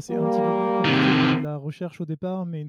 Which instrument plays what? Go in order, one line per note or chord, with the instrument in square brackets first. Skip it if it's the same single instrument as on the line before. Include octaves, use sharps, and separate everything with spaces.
[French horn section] G3 A#3
[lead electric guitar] C3 D#3